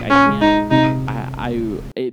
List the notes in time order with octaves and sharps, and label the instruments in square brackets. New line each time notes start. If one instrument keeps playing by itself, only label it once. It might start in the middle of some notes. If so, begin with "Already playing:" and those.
Already playing: [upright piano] A#2
[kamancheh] C#4
[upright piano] G#3
[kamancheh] D#4
[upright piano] C3 [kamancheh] D#4